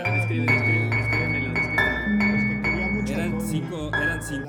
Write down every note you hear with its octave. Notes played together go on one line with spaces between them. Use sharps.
A2 D7
B3
C#7
A2
B1 C#7
C#7
E3
E3
C#7
B1 A6
G#3
C#7
B2
B1 C#7
B2
B2
E3
A1
G#6
A1